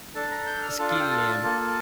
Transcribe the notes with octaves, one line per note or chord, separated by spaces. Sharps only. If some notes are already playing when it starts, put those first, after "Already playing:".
D4 A4 A5
A#5
G6
F6
D4 F4 A4 A5
F5
G5
A5
A#3 F4 A4